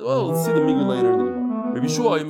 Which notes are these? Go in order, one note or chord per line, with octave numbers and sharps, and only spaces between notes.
C3
E3
A#4
C4
G3
F#4
B3
A3
B3
D#3
D4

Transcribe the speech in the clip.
we'll see the Migui later in the Gemara. Rabbi Shua,